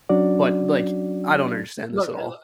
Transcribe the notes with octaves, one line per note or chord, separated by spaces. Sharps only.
F#3 C#4 D4 F#4 D5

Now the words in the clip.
but like I don't understand this Look, at all.